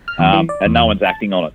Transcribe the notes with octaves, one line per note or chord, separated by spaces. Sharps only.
F6
E2
E3
D5
E2
A5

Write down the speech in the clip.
Um, and no one's acting on it.